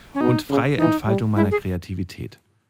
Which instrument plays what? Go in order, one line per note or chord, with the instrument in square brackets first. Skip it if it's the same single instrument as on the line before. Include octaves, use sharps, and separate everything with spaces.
[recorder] C#4
[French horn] B2 [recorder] D#4
[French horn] C#3
[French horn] E3 [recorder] D#4
[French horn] G3
[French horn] G#3 [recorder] E4
[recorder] G#4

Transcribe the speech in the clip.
und freie Entfaltung meiner Kreativität.